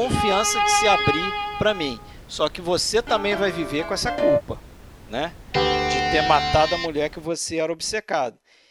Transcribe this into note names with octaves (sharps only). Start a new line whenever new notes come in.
G#4 G#5
D4 G4 A4 G5 G#5
C#3 G3 A3 E4 F4
G#3 E4
D4 C5 F5
D4 D#4 F4 A4 D5 D#5
D2 D3 C4 D4 G4 B4 F#5